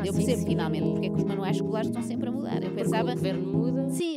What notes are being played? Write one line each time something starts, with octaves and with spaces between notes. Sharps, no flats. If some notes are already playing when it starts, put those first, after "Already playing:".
Already playing: F2 E3 G#3
F2 E3 G#3
E3 G#3 E4 A#4
E3 G#3 E4 A#4
E3 G3 C#4 E4 G#4
E3 G3 C#4 E4 G#4
A#2 G#3 E4
A#2 G#3 E4
E3 G3 C#4 F4 A#4
E3 G3 C#4 F4 A#4
E3 G3 C4
E3 G3 C4